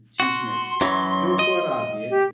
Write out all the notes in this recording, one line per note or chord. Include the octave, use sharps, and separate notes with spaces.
F#4 C6
F#2 E3 F#3
D#5
G4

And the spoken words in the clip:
5 metri. Pe o corabie